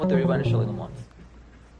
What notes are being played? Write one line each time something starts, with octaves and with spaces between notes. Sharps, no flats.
F#3
F3
F3
C#3
A#2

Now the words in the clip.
what the Ribbono Shel Olam wants.